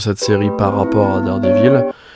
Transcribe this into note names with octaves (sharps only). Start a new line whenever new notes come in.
G4 B4
A3
C4
E4
B3
B3
D4 C#5
G4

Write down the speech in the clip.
cette série par rapport à Daredevil.